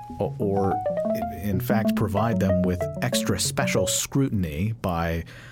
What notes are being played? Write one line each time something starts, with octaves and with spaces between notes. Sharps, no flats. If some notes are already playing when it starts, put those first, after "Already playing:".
Already playing: G#5
E2
C#3
F3
G#2 F#5
G5
G#2 F#5
F3 D5
D#5
A3
E5
E2 F5
E2
B2
G#3
A3
F#2
D3 E5
F#3
F2 D#5
F2
D3 E5
F#3
A3 C#5
F#2
C#3
F#3 D5
A#2 C#5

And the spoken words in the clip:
or, in fact provide them with extra special scrutiny by